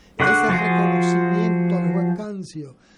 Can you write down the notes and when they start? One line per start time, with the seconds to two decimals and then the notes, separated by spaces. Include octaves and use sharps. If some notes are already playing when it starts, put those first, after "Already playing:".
0.20 D3 G#4 F#5 C#6 F#6
0.49 F3 F4 F#4 G#4